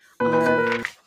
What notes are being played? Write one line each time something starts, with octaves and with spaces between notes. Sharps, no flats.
A#2 B4
B4
A#2 B4
A#4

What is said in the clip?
are